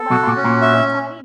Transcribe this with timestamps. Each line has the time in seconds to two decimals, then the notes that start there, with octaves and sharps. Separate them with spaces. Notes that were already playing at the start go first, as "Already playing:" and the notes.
Already playing: A4
0.10 B1 B2 F#4
0.27 A#2
0.36 C#4
0.44 A#2
0.62 E5